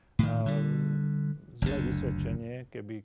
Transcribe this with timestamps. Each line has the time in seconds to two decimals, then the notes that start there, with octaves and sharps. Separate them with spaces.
0.19 A2 D#3
0.46 D3 G3
1.62 F#1 D2 D3